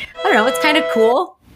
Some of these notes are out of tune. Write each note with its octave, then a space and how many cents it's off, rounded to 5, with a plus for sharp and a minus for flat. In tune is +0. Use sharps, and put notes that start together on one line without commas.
B4 +20 E5 +0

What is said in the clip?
I don't know, it's kind of cool